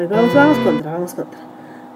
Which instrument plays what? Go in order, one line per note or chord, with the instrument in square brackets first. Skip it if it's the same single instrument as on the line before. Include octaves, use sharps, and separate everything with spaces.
[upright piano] F3 [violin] B4
[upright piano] C3
A#3